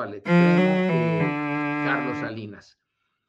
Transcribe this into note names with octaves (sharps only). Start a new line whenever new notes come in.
F3
F#3
E3
D3